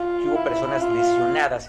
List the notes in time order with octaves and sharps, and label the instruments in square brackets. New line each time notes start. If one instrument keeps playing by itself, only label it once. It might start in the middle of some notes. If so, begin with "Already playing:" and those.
Already playing: [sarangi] F4
E4
F4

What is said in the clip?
que hubo personas lesionadas.